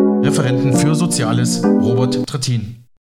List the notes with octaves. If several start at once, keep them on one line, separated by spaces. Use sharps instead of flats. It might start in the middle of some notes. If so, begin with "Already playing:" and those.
Already playing: G#3 C#4 F#4 B4
F3 A#3 D4
G#3 B3 D4 G4 B4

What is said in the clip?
Referenten für Soziales, Robert Trittin.